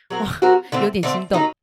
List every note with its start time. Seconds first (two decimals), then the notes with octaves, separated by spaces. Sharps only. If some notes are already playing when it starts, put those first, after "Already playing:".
0.10 F#3 C4 F#4 A#4
0.42 F#3 C4 F#4 A#4
0.72 D3 A3 C4
1.03 D3 A3 C4
1.33 F#3 A#3 D#4